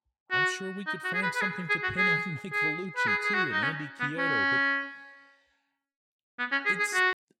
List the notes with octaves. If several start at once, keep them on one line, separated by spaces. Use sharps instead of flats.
F#4
D#4
F#4
G#4
B4
B4
G#4
G#4
F#4
G#4
G#4
B4
G#4
G#4
F#4
D#4
C#4
B3
C#4
B3
C#4
G#4
G#4
F#4